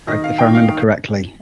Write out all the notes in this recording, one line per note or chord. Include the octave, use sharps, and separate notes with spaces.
D#3 D#5
F5
D#3 G5
F5
D#3